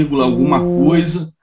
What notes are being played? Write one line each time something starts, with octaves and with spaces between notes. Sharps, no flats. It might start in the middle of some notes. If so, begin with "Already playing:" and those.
F3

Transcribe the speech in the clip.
alguma coisa.